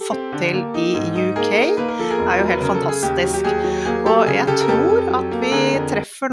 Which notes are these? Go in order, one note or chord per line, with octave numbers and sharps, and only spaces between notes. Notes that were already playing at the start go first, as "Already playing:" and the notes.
Already playing: G4 A4
C4
D3
A#3
D#4
G#2
D#4
A#3 G#4 A#4
D#4
A#3 B4
A#4
F3 A4
G#4 A#4
E1
F#3
B4
C#3 A#4
A4
C#3
G#4
D#2 G4
F#3
G4
D#2 G#4
F#3
A#3 G#4
F#3 G4 A4
C#3 G#4
C#3 G4 A4
A#4
F2 G4 A4
F2
F#3
A#3
A4
D3 G#4 A#4
F2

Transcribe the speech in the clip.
fått til i UK, er jo helt fantastisk. Og jeg tror at vi treffer